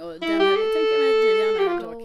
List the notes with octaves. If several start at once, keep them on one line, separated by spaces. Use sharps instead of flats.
E4
G4
A4
G4
F4